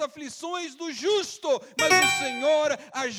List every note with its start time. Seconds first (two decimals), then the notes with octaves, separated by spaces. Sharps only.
1.79 A#4
1.91 F#4
2.02 G5